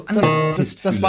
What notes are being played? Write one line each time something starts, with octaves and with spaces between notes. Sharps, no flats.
D#3